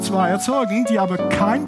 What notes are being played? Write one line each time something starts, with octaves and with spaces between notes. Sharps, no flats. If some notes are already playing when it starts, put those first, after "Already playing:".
Already playing: A2 F#3 A3 C#4
F#5
E5
C#5
G#2 F#3 B3 D4 D5
E5